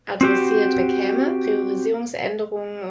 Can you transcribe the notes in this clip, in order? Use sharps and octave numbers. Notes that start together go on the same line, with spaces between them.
C4 F#4 G4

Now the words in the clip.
adressiert bekäme, Priorisierungsänderungen